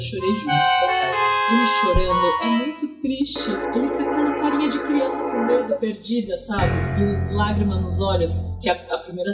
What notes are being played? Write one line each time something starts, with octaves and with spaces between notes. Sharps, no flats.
C5
C5 F#5 G5
F#4 A4 F#5
G#4 C5
B4 A#5 C#6
E4 D#5
C#4 D4 F4 G#4 A4 B4
F1 F#2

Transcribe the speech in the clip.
chorei junto, confesso. Ele chorando é muito triste. Ele com aquela carinha de criança com medo, perdida, sabe? E o lágrima nos olhos, que é a, a primeira